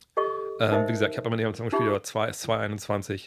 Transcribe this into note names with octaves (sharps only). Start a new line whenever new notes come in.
G4 A4 D#5 C#6
D#4 A#4 C5 D#5 E5
D#4 F4 G4 E5 B5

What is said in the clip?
Ähm, wie gesagt, ich habe einmal nicht gespielt, aber 2 ist 2,21.